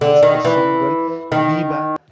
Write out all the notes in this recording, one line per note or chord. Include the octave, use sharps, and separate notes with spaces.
D3
D#3
E3
D#3